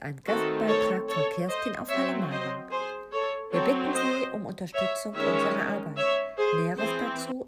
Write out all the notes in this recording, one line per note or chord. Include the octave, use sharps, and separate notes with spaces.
D#3 A3 C4 F#4 A4
A4 C#5
A4 C#5
C5 D#5
F#3 C4 C#5 E5
C5 D#5
G#4 C5
A4 C#5
F#3 C4 A4 C#5
C5 D#5
C#5 E5
D#3 G#3 C#4 C#5 E5
C#5 E5
G#4 C5
E3 C4 G#4 C5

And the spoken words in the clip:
ein Gastbeitrag von Kerstin auf Hallo Meinung. Wir bitten Sie um Unterstützung unserer Arbeit. Näheres dazu